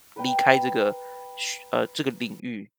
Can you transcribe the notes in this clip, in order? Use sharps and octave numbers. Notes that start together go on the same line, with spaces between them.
A#4 B4 D5 G5